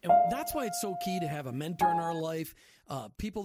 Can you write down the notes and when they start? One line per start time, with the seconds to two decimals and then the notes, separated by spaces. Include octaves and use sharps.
0.09 F5
1.81 G#5